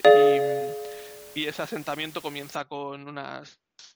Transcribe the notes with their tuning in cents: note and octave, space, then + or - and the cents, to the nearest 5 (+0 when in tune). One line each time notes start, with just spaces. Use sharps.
G#4 +30 D5 +0 F5 +0